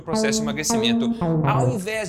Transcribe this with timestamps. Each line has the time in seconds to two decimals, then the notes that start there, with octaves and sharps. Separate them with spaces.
0.13 A3
0.70 A#3
0.77 A3
0.83 A#3
1.21 F3
1.26 E3
1.35 D#3
1.44 C#3
1.54 C3
1.63 B2